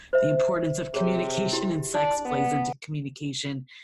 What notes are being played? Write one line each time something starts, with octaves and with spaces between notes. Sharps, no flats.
C5 E5
C3 G#4 C#5
E4 G4
D4
B3